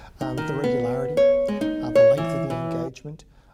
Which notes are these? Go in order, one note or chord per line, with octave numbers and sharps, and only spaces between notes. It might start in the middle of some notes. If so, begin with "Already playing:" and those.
D#4
D#3
B3
C#5
G#3
D#4
C#5
E3
E3